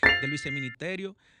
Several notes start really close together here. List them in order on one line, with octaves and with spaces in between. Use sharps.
A6 C7 F7